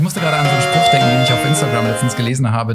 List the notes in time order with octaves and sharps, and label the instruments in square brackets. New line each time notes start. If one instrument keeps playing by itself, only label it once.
[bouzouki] D3 [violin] F5
[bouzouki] F#3
A#3
D#3
D#3
G#3
C4
C4